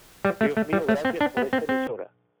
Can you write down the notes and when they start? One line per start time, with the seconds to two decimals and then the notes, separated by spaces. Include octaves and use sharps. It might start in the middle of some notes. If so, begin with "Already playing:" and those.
0.25 G3
0.41 A3
0.57 A3
0.73 G3
0.89 A3
1.05 C4
1.21 D4
1.37 B3
1.53 C4
1.69 C4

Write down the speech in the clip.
Dios mío, gracias por esta emisora,